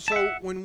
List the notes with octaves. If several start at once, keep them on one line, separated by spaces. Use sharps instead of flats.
E5 F#5 A5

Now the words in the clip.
so when